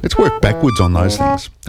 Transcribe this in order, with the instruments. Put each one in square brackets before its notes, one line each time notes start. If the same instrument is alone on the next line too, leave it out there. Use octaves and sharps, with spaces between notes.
[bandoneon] A4
E3
D6
G#2
C#4